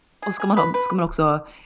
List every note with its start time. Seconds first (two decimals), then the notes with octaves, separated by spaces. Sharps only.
0.22 G#4
0.40 G#4
0.57 B4
0.74 B4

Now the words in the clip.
Och ska man, ha, ska man också